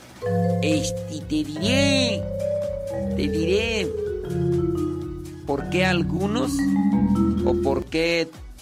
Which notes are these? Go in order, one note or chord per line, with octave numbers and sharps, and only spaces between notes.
G#2 F3 B4
C5
C5
G2 E3 G3 C#5
D5
D5
C5
C#5
D5
C#5
C#5
E2 B2 G3 C#5
A#4
A4
B4
A#4
A4
G#4
F#4
F2 C#3 F3 F4
F4
E4
D#4
F2 D3 F#3
D4
C#4
G3
G#3
E2 B2 G3 A#3
E4
F4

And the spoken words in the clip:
Este, te diré. Te diré. ¿Por qué algunos? ¿O por qué